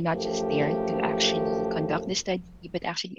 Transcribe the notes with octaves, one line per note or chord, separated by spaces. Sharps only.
F#2 F3 A3 G4 A4 A#4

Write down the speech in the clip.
not just there to actually conduct the study, but actually